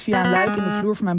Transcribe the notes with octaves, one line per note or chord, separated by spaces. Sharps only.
B3
B3
F#4
G#3
G#3